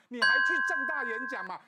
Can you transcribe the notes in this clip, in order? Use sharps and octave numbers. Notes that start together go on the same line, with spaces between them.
C6 G6 G#6